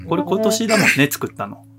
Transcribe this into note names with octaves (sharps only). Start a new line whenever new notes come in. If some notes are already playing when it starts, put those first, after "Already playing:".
E3
D4
F3
A3